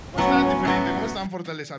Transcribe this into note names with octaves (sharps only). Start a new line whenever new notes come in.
A2 F#3 B3 C#4 F#4
A2 F#3 B3 F#4